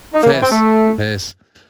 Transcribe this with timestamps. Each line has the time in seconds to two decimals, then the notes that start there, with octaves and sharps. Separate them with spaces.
0.13 D#4
0.23 A#3
0.32 E3
0.41 C4
0.51 A3